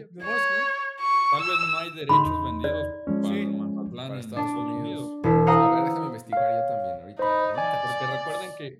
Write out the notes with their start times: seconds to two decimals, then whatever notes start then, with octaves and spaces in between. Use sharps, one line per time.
0.24 C#5
1.01 C#6
1.41 E6
2.09 A2 D3 D#4 B5 C6
2.25 E2 D#4
2.64 D5
3.07 F3 G#3 C#4
4.36 D4 D5
5.24 E1 E4 B6
5.46 C5 F5 F#5 A#5 D#6 E6
6.33 C#5 F5
7.19 D#4 C5 B5
7.58 D5 G#5